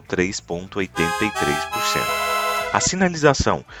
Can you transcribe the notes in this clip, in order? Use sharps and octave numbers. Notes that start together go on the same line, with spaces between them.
G#4 C5 G#5
G4 E5
G#3 C6 E6
B4 E5 F5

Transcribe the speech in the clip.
3,83%. A sinalização